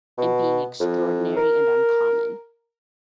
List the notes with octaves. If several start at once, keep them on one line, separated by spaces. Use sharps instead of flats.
B2
F2
A#4